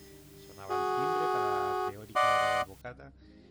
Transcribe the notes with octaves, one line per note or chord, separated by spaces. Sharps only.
F#4 G#4
D5 D#5 F#5 C6 D6